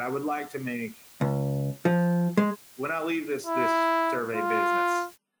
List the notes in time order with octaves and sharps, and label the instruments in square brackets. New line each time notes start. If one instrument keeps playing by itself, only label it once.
[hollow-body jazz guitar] C#2
F3
G#3
[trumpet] E4
F4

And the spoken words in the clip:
I would like to make when I leave this this survey business,